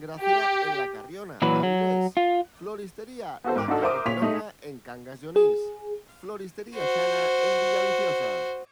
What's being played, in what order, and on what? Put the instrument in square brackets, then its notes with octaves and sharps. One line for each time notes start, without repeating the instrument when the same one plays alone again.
[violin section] G4
[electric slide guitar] A#2 E3 F#3 B4
F#3
F4
[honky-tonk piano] B3 F#4 A4 C5
G#2 A#4 D6
D4 D#4 F#4 A4
A#4 C5 E5 D6 D#6
A#2 C#5 B6 F7
A3 D#4
[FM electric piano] G#4
[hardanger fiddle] F#4 C5